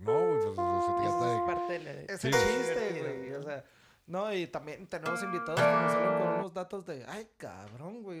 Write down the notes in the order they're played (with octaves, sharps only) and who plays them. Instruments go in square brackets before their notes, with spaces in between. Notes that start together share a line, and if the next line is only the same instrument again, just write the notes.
[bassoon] A4
F4
[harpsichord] F#4 A#4 B4 F5
[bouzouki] A#3
E3 A3 A#3 D4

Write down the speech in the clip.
No, güey, pues se Eso trata de... es parte de la... Es Sí, el chiste, güey. O sea, no, y también tenemos invitados que nos salen con unos datos de, ay, cabrón, güey.